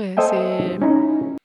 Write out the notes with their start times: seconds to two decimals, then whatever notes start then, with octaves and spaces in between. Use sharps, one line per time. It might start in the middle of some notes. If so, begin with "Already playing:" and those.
0.17 A4 C5 D#5 E5 G5 G#5
0.82 C#4 D#4 E4